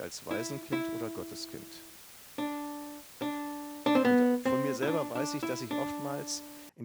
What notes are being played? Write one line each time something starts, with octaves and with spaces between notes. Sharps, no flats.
E4
E4
D4
D4
D4
C4
B3
C4
E4
D4
D4
E4
D4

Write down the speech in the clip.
als Waisenkind oder Gotteskind? Und von mir selber weiß ich, dass ich oftmals in